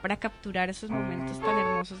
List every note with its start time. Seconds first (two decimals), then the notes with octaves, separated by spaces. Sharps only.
0.90 C3
1.42 A4 C#5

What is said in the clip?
para capturar esos momentos tan hermosos